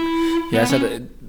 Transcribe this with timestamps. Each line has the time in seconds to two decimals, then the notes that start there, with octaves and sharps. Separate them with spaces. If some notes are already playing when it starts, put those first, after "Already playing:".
Already playing: E4
0.54 B3
0.69 C#4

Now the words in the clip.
Ja, ist halt,